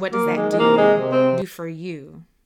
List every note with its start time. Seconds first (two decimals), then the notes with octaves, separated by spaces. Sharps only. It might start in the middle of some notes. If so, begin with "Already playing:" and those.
Already playing: F#3
0.12 A#3
0.24 D#3
0.36 G#3
0.52 G#3
0.59 C3 A#3
0.76 G#3
0.94 C3
1.12 C4